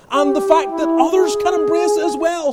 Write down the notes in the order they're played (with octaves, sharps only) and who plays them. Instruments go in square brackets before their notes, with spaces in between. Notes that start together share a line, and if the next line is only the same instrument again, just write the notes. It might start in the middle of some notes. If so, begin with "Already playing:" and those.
[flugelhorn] G4
E4
G#4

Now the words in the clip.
and the fact that others can embrace it as well.